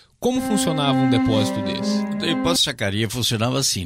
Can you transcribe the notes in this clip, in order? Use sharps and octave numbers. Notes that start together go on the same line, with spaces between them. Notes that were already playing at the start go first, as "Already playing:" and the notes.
C4
C4
G3
G#3
C4